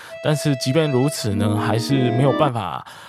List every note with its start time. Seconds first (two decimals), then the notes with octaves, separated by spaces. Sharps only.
0.10 E5
1.31 A#3 D#4
1.51 G#4
1.89 G#3 C4 E4 F4
2.26 D#4 E4 D5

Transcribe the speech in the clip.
但是即便如此呢，还是没有办法